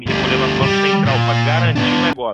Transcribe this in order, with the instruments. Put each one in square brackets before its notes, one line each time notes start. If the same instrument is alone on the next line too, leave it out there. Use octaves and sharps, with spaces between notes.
[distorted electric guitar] D2 G3
G3
A#2
B3 D4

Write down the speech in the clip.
que recolher lá no Banco Central para garantir o negócio.